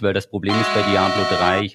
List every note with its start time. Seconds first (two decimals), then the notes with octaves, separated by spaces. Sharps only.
0.50 F#4 D#5 E5 C6